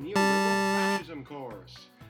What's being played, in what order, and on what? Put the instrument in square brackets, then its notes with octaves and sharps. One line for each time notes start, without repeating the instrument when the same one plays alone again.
[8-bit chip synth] G3 A5